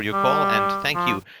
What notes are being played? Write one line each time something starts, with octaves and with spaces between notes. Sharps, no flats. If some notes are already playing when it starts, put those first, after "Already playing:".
G3
F3